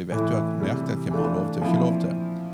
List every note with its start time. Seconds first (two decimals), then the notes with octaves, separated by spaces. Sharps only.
0.11 A2 E3 A3 E4
0.60 C3 E3 G3
1.11 E3 A3 D4 F4
1.61 A#2 F3 C4 E4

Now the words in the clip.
De vet jo nøyaktig hvem vi har lov til og ikke lov til.